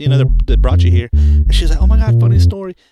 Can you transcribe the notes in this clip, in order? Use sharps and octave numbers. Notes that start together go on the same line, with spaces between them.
C3
E1
G1
F2
D2
G1
E1
B1
A#2
F2